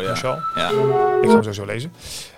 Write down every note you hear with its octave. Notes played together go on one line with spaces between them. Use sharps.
E6
C3 A3 G#4
F#4
A3 A#4